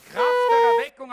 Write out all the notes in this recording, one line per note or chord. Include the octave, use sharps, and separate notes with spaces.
B4
A#4